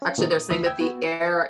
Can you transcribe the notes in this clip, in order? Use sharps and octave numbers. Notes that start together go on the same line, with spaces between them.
C#4
A#2 D#3 E3 D#4 D#6
D#6
D2 E3 B4 E5 D#6
G5 E6 G#6
B3 F#4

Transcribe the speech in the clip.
actually, they're saying that the air